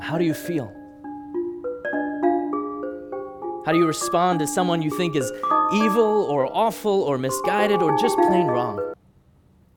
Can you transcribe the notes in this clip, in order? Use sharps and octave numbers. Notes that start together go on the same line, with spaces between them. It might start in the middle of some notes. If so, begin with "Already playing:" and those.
Already playing: D4
G4 D#5
D5
C5 D5
D4
D4
F4
B4
D5
D4 D#5
D4 F4 F5
G#4
C5
G4 C5 G5
F4 G#4 G#5
C5 D#5 D#6
F4 D5 D6
D4
D4
G#4
C5
D6
D#4 D#5 D#6
D#4 D5 D6
G#4
B4
D4
D4
G4 C5 C6
G#4 G#5
G4 C5 G5
G#4 G#5
D#4 G#4 G#5
G4 G5
D#4 F4 F5
D#5
F4 F5
G#4 D#5
B4